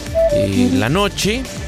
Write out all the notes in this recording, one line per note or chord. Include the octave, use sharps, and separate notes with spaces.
E5
D5
B3
C4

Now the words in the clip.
eh, la noche